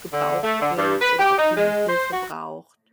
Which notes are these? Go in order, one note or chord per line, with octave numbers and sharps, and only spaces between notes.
D3
A3
D3
G2
B4
G4
D#4
G#3
C5
F#4